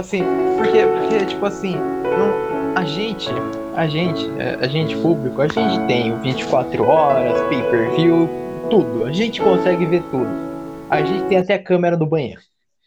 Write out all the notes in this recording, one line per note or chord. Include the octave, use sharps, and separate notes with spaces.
E3 C#4 F#4
F#4
A4
F#4
A4
E3 C#4
E3 C#4 F#4
B4
A4
E3 C#4 A4
A2 A3 C#4 C#5
A2 A3 C#4
A2 A3 C#4
A2 A3 C#4 F#5
E3 B3
B4
C#5
E3 B3 E5
B4
C#5
B4
E3 B3 F#4
E3 B3
E3 C#4 A4
E3 C#4
E3 C#4 F#4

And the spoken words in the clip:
assim, porque, porque, tipo assim, não, a gente, a gente, a a gente público, a gente tem o 24 horas, pay-per-view, tudo. A gente consegue ver tudo. A gente tem até câmera no banheiro.